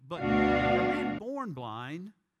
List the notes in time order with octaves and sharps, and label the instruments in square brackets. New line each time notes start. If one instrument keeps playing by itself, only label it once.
[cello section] D2 B2 B3 D4 F#4 F5